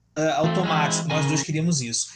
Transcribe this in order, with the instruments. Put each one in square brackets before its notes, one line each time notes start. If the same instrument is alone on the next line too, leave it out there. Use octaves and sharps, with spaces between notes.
[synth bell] E3 [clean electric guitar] A3 C4
[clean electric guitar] G#3 C4 E4
C#3 A#4 G#5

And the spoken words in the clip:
uh, automático, nós dois queríamos isso.